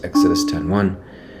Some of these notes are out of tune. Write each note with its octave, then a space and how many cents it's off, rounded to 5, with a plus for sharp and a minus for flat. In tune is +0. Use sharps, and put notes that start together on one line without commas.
D4 +0 C#6 +0